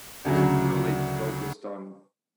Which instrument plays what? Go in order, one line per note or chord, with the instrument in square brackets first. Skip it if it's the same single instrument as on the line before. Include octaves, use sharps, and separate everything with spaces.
[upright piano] D2 C#3 F#3